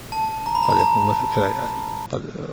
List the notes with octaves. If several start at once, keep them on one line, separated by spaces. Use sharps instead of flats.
A5
A#5
B5
A#5
A5
A#5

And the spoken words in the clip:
قد يكون مثل كذلك قد